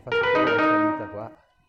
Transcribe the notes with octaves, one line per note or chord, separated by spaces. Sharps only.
A#4
B4
D#4
A#4
D#4